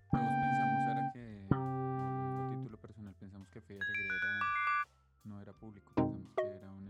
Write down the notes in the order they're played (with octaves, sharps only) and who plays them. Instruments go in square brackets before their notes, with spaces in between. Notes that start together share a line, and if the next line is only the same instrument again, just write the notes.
[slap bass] C#3 A#3 B3 [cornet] G5
[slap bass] C3 [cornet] G4
[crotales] G#6
D7
F#6
F#6
D6
C7
D6
[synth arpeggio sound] F2 B2 D#3 G#3 C4 D#4
F#4 D#5